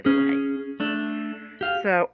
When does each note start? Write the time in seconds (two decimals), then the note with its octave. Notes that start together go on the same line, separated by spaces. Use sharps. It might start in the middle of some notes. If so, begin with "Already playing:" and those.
0.05 C#4 G#4
0.80 A3 D4
1.61 G4 F5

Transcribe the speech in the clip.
the way. So